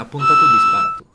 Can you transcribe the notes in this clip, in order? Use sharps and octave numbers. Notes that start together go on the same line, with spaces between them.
E6